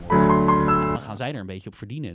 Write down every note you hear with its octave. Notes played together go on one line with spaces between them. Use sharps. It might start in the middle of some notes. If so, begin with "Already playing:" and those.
D2 D3 F#3 A3 B5
C6
C6
E6